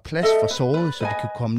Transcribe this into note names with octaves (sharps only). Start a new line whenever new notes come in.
A4 D#5 E5
B4
B4 D5
B4 D#5 G#5